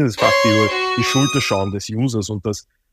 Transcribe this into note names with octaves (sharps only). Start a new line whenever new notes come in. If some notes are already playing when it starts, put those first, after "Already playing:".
C#5 C6
F#4
D#6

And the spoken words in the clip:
Das ist fast wie über die Schulter schauen des Users und das